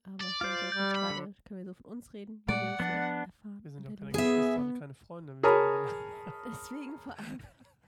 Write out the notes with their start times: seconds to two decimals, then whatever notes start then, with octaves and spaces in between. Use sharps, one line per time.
0.20 D5
0.41 F4 C5
0.72 G3 G6
0.95 B5
1.10 D3
2.48 A#2 G#3 A3 D5 F#5
2.80 F3 B3 D4
4.14 B3 G#4 E5
5.43 G#4 A#4 C#5 A5 B5 D#6